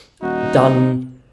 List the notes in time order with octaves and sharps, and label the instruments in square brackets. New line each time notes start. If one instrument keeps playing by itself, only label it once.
[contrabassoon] D#1 [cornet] D#4 [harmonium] F#4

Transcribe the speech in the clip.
dann,